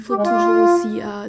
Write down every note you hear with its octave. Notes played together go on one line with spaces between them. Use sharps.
G4
G#3
F4